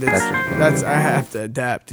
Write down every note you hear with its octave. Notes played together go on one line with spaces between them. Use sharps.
F#3 A#3 D4 G#4
A#4
C5
C#3 E3 G3
D#3 F#3 A3 C4